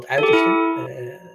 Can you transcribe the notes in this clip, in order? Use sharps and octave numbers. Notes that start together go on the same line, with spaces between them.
A4
G4
A4
E4